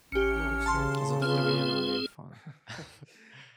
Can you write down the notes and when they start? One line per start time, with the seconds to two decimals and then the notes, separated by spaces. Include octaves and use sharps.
0.12 A1 C#4 G4 F6 C#7
0.66 C#3 A5 C6
1.22 C4 F4 G#4 B4 F6